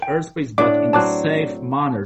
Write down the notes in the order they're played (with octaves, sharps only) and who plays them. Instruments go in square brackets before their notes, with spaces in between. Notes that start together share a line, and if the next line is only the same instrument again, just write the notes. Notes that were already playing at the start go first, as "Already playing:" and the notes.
[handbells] G5
[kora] A2 F#5 [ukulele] D4 [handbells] D6
[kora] F#3 C4 [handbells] A5 D6 F#6